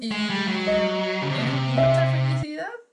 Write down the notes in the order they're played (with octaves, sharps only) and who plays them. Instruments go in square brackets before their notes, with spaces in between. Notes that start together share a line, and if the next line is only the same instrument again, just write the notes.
[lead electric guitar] G#3
G3
F#3
[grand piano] D#5
[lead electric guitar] C#3
C3
B2
C3
[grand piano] E5